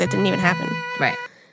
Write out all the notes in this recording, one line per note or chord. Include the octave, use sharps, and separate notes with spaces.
C3 B4
E3 A3